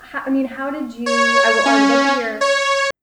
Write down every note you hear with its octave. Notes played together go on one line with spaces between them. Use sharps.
C#5
C#4
C#5